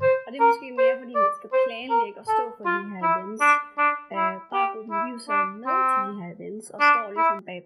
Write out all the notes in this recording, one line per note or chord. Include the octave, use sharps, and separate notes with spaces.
C5
A#4
C5
D5
C5
A#4
A4
F4
E4
D4
D4
E4
G4
E4
D4
C4
D4
E4